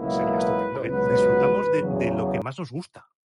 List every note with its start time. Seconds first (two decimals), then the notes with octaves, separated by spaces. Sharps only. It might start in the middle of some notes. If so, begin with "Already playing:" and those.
Already playing: C#2 B2 F#3 A#3 E4
0.36 B4
0.83 C#2 B2 F#3 B3 B4
1.76 E2 C#3 F#3